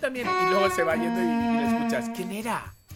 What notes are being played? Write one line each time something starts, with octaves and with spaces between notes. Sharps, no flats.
F#4
A#3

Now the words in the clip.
también. Y luego se va yendo y, y le escuchas. ¿Quién era?